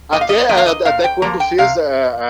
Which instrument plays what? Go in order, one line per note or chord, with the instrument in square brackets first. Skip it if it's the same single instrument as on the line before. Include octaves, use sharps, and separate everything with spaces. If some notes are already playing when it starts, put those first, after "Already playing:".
[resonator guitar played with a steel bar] A#2 D#5
F5
D#5
F3 A#3 D#5
F5
D#5
A#2 F5
G5
F3 A#3 A#5
G5
C3 F5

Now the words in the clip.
Até, até quando fez a,